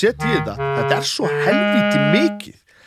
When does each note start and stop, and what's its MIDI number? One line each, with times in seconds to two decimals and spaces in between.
0.20 0.44 51
0.58 0.99 49
1.21 1.45 50
1.50 2.41 56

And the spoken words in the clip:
setja í þetta þetta er svo helvíti mikið.